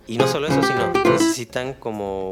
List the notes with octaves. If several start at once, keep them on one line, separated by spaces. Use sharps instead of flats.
C2 C3 F3 G#4
E2 C#3 F3
G4
G2 F3
G4
C#2 C3 E3 F4
E4